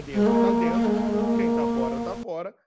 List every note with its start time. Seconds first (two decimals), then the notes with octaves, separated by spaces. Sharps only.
0.13 G#3
0.27 A#3
0.73 A#3
0.85 G#3
0.97 A#3
1.08 G#3
1.20 A#3